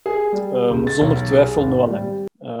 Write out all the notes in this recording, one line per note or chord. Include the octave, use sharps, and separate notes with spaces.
G#4
G3
C#2
A6
B1
G#4
G#1
G3